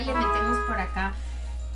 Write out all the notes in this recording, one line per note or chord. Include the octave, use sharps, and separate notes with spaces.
A3
E4
G#4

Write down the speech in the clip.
y le metemos por acá.